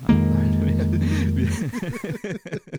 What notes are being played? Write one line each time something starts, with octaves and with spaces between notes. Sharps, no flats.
F2 D#3 G#3 A#3